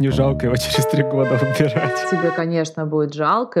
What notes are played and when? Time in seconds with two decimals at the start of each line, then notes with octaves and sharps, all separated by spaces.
0.11 D2 D#5
0.75 A4
1.22 C5
1.76 F#4